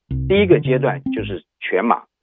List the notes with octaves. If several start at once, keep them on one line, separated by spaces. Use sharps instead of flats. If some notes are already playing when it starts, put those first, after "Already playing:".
C2
F#2
D3
C#3
C4
G#1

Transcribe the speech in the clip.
第一个阶段就是全马